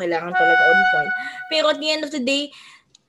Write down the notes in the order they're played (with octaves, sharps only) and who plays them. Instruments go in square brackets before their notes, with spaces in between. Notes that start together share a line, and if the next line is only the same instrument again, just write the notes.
[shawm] F#5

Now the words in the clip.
Kailangan talaga on point. Pero at the end of the day,